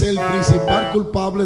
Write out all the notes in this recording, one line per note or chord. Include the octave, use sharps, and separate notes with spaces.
F#3 F5
A2 E3
E3 G5 F#7